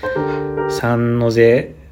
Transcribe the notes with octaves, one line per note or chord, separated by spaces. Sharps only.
C5
D3 G4 A#4
G4 A#4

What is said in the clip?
三の瀬